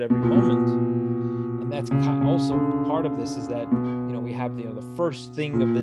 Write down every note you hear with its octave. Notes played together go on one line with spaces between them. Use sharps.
B2
A#2
B2
C#3
C#3
D3
B2
A#2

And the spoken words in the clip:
every moment, and that's also part of this is that you know we have the, you know the first thing of the